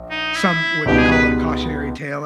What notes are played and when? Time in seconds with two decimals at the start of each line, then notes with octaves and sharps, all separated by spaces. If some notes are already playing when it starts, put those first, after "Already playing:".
Already playing: A#1
0.10 D#4
0.35 E4
0.86 C#2 B2 G3 B3 D#4 G4
0.98 G#4
1.11 B4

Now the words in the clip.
some would call it a cautionary tale.